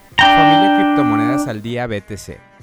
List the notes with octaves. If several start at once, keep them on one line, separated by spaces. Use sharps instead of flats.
D4 G5 A#5